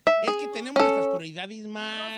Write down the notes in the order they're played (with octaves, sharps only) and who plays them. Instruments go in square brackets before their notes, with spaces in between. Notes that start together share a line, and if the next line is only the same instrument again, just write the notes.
[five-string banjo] E5
G#4
C#4 A4